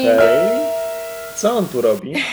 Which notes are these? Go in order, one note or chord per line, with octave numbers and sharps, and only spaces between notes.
A#4 E5 F6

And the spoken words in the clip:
Okej. Okay. Co on tu robi?